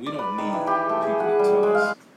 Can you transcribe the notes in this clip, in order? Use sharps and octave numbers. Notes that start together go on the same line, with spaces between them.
D5
B4
D#3
E3
G4
A3
G#4
F#5
G3
G#3
F5